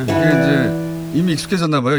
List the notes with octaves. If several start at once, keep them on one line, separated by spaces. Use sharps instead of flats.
E3 B4 F#5
D5